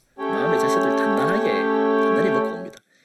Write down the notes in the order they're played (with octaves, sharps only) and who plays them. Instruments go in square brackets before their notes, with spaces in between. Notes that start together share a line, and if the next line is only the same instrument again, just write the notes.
[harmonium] A3 C#4 G4 A4 C#5 G5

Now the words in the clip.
마음의 자세들 단단하게, 단단히 먹고 옵니다.